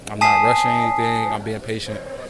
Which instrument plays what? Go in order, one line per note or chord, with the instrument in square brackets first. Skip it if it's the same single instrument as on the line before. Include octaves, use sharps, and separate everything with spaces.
[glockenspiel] G#5 A5 D#6 B6 C7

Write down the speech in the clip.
I'm not rushing anything. I'm being patient,